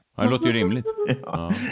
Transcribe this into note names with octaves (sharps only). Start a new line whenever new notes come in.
B3
E4
A4
A4
G#4